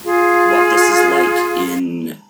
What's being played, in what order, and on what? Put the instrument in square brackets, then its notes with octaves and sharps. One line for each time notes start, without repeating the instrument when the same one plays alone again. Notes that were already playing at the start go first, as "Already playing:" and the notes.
[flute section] F4 G#4